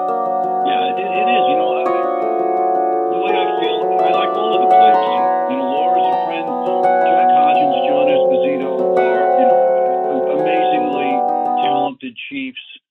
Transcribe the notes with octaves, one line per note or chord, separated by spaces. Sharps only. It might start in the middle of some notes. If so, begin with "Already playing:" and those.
Already playing: F#3 D4 D#5
A#3
F#3
F#3
D4
A#3
F#3
F#3 C5 D5
D4
A#3
F#3
F4 C#5 D#5
D4
A3
F#3
F4
D4
A3
F#3
F4 G#4 A#4
D4
A#4
A3 A4 B4
F#3
F4 E5
F5
D4 D5 E5
A3
F#3
F#3 E5 F#5
E4
A#5 C6
B3 B5
G#5 A#5
F#3
F#3
E4
B3
F#3
A#5
F#3 G5 A5
E4
B3
F#3
F#3 F#5 G#5
E4
B3
F#3
F#3 F5 G5
C4
A3
F#3
F#3
C4
A3
F#3
F#3 E5 F#5
C4
A3
F#3
F#3
C4
A3
F#3
G3 F#5 G#5
D#4
B3
G3
G3
D#4
B3
G3